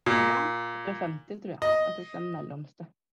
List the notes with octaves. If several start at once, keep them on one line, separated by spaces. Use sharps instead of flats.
A#2
D#5